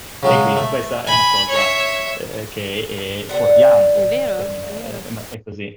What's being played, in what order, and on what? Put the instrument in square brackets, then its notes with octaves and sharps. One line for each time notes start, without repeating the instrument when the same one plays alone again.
[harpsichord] C#3 F#3 G#3
A3
[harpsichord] G#5 [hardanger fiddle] B5
[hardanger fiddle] C#5 E5
[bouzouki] D3 F#5